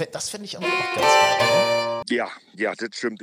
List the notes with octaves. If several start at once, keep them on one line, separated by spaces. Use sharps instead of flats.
F4 F#4
G4 A4 C5 D5
A#2 D5